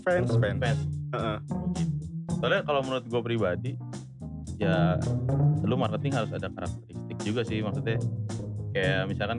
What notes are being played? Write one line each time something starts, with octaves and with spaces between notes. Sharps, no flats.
B2
A#2
C3
C#3
D3
F#3
F3
E3
D3
D#3
E3
F3
D#3
E3
F3
E3
E3
D#3
B2
B2
C3
C#3
D3
D#3
F#3
F3
D#3
D3
A#2
B2
C3
D3
C#3
C#3
B2
A#2
A2
G#2
G#2
G2
C#3
C#3
C3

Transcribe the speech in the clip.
Fans fans. Fans. Heeh. oh gitu. Soalnya kalau menurut gue pribadi ya lu marketing harus ada karakteristik juga sih maksudnya kayak misalkan